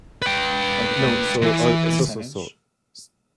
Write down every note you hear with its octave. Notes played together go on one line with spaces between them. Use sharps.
B4 G5
E3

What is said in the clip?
or the No, so, takes uh, so- so- so.